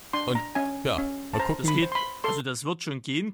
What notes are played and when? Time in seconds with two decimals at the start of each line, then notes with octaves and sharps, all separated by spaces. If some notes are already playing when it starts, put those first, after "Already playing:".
0.13 D4 C6
0.35 A#5
0.55 C#4 G#5
0.98 C#4
1.34 A5
1.39 C5 A#5
1.68 B5
1.82 C5
1.92 C6
1.95 B5
2.24 A4 C6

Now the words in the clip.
Und ja, mal gucken. Das geht, Also das wird schon gehen.